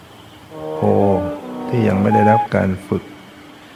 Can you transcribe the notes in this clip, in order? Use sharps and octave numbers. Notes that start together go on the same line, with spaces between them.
D#2 D#3
D4
D#3 F#3 B3
G#5